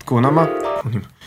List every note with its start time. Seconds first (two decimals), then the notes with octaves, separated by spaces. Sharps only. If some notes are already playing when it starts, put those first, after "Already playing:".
0.23 D#4 F4 G4 A4 A#4 C5
0.37 G4 G#4 E5 F5 D#6
0.63 D5 E5 A#5 D6